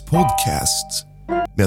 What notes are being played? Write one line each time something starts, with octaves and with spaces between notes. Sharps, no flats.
D#5 G5 B5
E4 F4 F5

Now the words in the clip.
podcast med